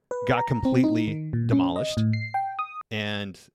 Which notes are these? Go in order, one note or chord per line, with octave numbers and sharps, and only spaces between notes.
B4
A#5
C4
D#4
D#3
A#2
C#4
D#5
A2
C7
G5
D#6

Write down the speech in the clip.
got completely demolished, and